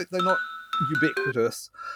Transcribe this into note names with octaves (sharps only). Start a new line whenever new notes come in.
E6
F#6
E6
F#6
G4 G6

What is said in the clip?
They're not ubiquitous,